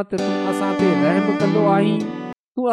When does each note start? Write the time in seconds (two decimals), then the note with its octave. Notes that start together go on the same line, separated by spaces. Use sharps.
0.18 G3 B3 D4
0.79 F#3 A3
1.40 E3 G3
2.00 D3 F#3 B3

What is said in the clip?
त तूं असां ते रहम कंदो आहीं तू